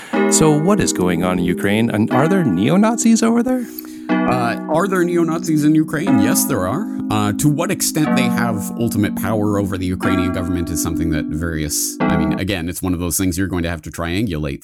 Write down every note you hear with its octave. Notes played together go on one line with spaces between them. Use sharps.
G#3 B3 D#4 G4 A#4
B3 D#4 F#4
F#3 B3 D#4 F#4
G#3 C4 D#4
F#3 A#3 C#4
B3 D4 F4
E3 G3 B3 D#4